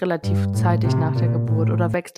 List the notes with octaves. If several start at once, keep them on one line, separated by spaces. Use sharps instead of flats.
G2
A2
C3
A#2
A2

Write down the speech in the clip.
relativ zeitig nach der Geburt. Oder wächst